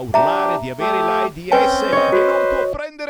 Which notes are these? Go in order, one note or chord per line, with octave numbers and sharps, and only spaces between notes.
D4 G4 E5 A#5
A3 G4
C4 C#4 B4 G5 G#5 G6
C#5 D#5
F#4 B4 C5